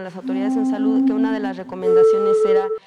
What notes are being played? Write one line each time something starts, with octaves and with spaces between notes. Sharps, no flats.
C4
A4